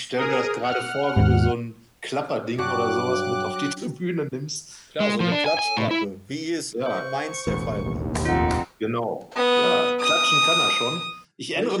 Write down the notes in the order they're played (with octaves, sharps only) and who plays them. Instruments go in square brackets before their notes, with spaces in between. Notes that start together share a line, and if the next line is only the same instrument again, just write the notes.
[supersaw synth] G#4 A#4 D#6
F#5 F6
[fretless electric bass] D#2 G#2
[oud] G2 [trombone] F#3 [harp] F#4 [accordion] D6 F#6
[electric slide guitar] G#3
F3
D4
G#5
G#5
A2
E4
[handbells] C5 [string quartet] C#6
[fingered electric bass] E1 A1
[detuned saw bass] D#2
[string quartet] F2 C4 D#4 [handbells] F4 F#5
[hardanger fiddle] B3 D#6
D#6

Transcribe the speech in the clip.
Ich stell mir das gerade vor, wie du so ein Klapperding oder sowas mit auf die Tribüne nimmst. Klar, so eine Klatschpappe, wie es ja. in Mainz der Fall war. Genau. Ja, klatschen kann er schon. Ich erinnere mich.